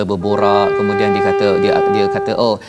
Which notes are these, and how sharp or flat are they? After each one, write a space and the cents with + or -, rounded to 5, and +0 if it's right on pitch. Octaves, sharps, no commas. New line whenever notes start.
G4 +20